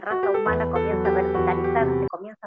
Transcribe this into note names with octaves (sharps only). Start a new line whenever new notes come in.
F#4
G4
A4
E2 B4
A4
F#3
G4
E2 F#4
G4
C3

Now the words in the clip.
raza humana comienza a verticalizarse, comienza